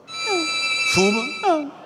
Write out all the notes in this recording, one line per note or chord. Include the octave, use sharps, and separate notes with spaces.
E6 D7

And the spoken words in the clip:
Não. Fuma? Não.